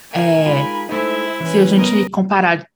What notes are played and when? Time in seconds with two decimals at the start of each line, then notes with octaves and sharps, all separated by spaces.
0.11 A#4 G#5
0.46 G#3 D#4 F4 B5
0.89 G#3 A3 D#4 E4 C5 E5
1.40 E3 C#4 B4
1.76 B3 A#4 D#5